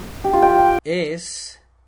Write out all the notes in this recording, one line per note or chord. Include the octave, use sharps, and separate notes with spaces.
G4
F4
G5